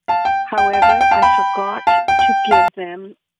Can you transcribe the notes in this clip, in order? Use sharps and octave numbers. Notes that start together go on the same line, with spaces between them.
F5 A5
G5
G5
G5
F5 A5
G5
G5
F5 A5
G5 B5
F5 A5
G5
G5
F5 A5